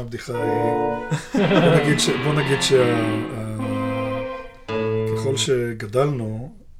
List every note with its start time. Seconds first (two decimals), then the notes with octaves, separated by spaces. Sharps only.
0.34 A#2 D3 B4 A#5
1.39 G#3 B3 C4 G4
1.72 A#3 B3 E4 G#4
2.08 B3 E4 F#4 G4 B4
2.39 C3 F3 A5 A#5
2.74 G#3 D#4 F#4 G#4
3.59 A#3 C4 B4 C5 G5 C6
4.68 A2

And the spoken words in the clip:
הבדיחה היא. בוא נגיד, ש, בוא נגיד שה... ה- ככל שגדלנו,